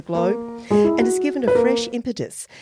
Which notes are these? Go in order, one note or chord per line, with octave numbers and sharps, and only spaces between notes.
A#3 A#4
G#3 G#4
E4
F#4
B4
A#3 A#4